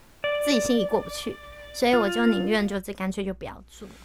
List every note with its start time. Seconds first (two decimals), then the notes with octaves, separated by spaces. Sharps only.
0.24 D5
1.93 F4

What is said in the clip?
自己心里过不去，所以我就宁愿就这干脆就不要做。